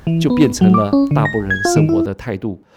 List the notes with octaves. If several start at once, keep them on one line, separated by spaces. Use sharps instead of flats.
E3
B3
F#3
D6
C#4
D3
A#6
G#1
G#6
F4
D#3
E4